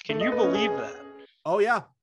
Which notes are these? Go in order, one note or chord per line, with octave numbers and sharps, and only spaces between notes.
A3
D#5
B4
C#4
G#4